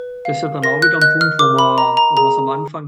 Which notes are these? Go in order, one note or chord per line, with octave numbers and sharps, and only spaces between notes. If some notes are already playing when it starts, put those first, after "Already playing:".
Already playing: B4
F5
A#4 A#6
F#6
D#5 F#6
F6
A#4 D6
B5
D#5 A#5
A#5
G#4 A#5